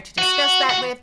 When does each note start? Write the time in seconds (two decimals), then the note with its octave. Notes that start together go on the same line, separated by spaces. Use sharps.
0.18 F#4
0.70 F#4